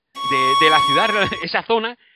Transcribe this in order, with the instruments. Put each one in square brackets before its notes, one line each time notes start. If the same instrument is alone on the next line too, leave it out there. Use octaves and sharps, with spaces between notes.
[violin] C#6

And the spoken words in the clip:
de, la ciudad, esa zona,